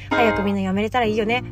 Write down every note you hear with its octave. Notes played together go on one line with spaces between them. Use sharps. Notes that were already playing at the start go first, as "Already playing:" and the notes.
D#4 G#4 C5 F5